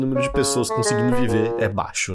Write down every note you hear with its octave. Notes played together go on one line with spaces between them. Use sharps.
C#4
C#3
A3
G#3
B3
A#2